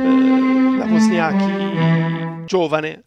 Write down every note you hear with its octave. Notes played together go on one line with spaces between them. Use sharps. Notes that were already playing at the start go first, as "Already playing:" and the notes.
Already playing: C4
A3
G3
E3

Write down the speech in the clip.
eh, la Wozniacki uh-huh. giovane.